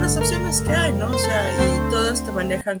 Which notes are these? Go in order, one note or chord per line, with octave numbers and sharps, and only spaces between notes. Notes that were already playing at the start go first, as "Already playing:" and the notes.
Already playing: A1 G2 D3 A3 A4
A#4
F2 C3 G3 A#3
C5
A4
A4
A#4
D2 D3 A3 C4 C5